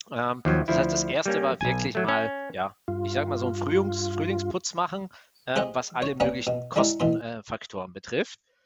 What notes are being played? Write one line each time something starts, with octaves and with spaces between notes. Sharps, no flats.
D#2 F3 F#3
D2 F3 E4
G3 A#3 C#4
B1 G#5
F#3 A3
C#4
G2 F4
G4 G#4 C5 D#5 F#5
C#5
A#3 B3 C#4 D5 F#5
B2
G3 G#3 E4 A#4
B2 E3 C6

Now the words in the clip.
Ähm, das heißt, das erste war wirklich mal, ja, ich sag mal so ein Frühlings, Frühlingsputz machen, ähm, was alle möglichen Kostenfaktoren äh, betrifft.